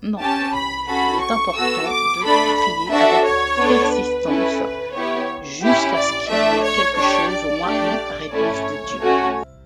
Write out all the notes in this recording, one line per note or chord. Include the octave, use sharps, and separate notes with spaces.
C#4 G4 A5
B5
C#4 F#4 A4 B5
C#6
B3 F#4 A4 E6
D6
A3 D4 A4 B5
B5
D4 F#4 A4 E5
C#5
B3 D4 A4
B4
C#4 E4 A4
B3 E4 G4 C#5
C#4 E4 G4
D5
A3 D4 A4 E5
C#5
D4 G4 C#5
D5
A3 D4 G4
A3 C#4 E4 A4 C#5
A3 C#4 F#4